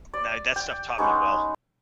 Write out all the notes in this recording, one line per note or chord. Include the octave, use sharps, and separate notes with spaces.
D5
G5
G#3 B3 C#4 D#4